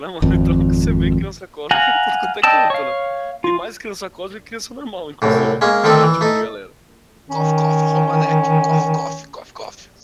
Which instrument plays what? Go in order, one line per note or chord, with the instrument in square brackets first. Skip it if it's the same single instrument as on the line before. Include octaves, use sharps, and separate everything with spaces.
[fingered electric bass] G#1 F2
[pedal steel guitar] F5 F#5 G#5 A#5
D5 D#5 G5 A5 E6
C#5 F5
F4
[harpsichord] C2 F#2 A2
G#3 A#3 C#4
D3 D#3 A3 C4 D#4
E3
A3 D#4
[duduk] D#3 [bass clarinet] C#4